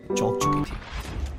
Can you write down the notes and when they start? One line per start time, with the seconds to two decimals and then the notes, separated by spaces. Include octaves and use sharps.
0.10 G3 B3
0.41 D3 C#6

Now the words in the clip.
चौंक चुकी थी।